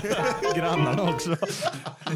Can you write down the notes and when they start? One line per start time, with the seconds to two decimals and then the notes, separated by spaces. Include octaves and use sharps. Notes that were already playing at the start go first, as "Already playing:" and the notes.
0.18 A4 A#4 C#5 G#5
0.44 F4 C5 C6
0.76 D#4 F#4 B5 D7
1.05 A4 A#4 A#5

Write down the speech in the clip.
Grannarna också.